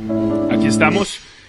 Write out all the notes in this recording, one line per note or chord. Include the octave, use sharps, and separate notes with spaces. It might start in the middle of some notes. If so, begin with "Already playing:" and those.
Already playing: A2
C#4 E4
G#3
D4
A2
G#3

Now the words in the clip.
Aquí estamos.